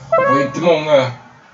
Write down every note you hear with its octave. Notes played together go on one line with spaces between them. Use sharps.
E5
C5
C#5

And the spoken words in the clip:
det var inte många,